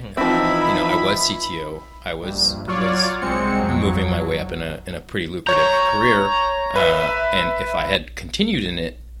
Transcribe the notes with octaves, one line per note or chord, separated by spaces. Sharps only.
E3 F3 C4 D#4 E4 B5
A#1 G2
F#3 F4 C#5 D5
C2 G#3 C4 C#7
F2 F#3
C#5 A#5 G6
B4 E5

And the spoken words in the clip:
Mm-hmm you know, I was CTO. I was was moving my way up in a in a pretty lucrative career, uh, and if I had continued in it